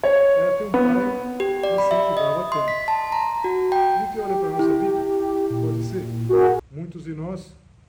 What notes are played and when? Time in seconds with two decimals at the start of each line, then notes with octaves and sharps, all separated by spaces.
0.04 C#5
0.74 B3
1.40 G4
1.63 D5
1.78 B5
1.91 E5
2.17 D#5
2.52 C6
2.68 B6
2.88 A5
3.12 A#5
3.44 F#4
3.72 G5
4.28 G4
4.59 E4
5.50 A#2
6.29 F#4 G#4 A#4